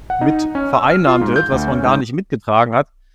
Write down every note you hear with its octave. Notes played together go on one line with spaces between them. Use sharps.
F#5
D#4
C#4
E6
F6
F4
G#2
G6
D2
C#4
G#2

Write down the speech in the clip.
mit vereinnahmt wird, was man gar nicht mitgetragen hat,